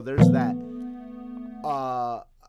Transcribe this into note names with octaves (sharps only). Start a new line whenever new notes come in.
A#2 D#3 F3 A3 B3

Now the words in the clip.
there's that. Uh,